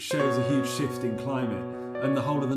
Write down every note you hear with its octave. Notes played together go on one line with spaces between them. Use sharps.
C5
B2 C#5
B2
B2
B2
B2
B2
D5
B2 C#5
B2